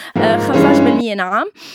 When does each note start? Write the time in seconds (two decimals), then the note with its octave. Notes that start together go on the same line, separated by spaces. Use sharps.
0.16 G#2 F3 A#3
0.53 G2 E3 G#3 C#4